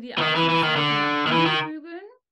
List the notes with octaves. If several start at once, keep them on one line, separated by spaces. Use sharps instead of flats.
E3
D#3
E3
E3
D#3
D3
D#3
E3
D#3